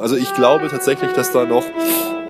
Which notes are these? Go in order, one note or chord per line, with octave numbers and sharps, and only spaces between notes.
G4
F#4
F#4
E4
E4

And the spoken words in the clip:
Also ich glaube tatsächlich, dass da noch